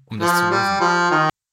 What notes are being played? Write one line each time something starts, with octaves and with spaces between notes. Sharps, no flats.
F3
G3
F3
D#3